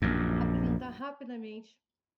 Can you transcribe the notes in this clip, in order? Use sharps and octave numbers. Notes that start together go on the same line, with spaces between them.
A#1 F#2